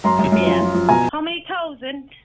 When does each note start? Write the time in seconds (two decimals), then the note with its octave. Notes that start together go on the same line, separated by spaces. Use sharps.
0.04 F#2 A#5 C6
0.19 F#2
0.32 F#2
0.47 F3
0.61 F3
0.74 F3
0.89 B2 G#5 A#5